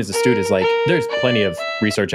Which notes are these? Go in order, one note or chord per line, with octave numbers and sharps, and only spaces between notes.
A#4
A#4
D5
E5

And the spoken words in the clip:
as astute is like, there's plenty of research